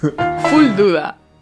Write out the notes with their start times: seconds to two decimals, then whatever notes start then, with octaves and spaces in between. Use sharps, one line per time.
0.18 D#2 F4 F5
0.37 D#2
0.44 E4 E5
0.57 C#3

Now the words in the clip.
Full duda.